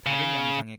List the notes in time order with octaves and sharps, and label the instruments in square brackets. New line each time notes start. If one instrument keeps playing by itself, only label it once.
[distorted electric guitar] C#3